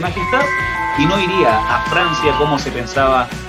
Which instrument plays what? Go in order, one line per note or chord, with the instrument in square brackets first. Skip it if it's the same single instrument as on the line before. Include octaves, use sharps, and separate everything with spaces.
[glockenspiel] C6 C#7
C7
B6
G6
C7
A5
E6
C6
G6
D6 F7
A5
F#7